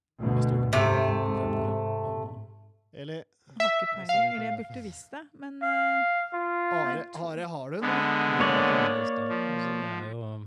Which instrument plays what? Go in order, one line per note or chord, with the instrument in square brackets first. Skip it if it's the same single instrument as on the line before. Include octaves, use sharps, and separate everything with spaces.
[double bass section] D2 B2
[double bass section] G#2 [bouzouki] C3 A3
[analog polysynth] E5
F5
[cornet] F5
F4
[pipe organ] D3 G#3 B3
[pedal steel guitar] A#3 C#5 D5
[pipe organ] F3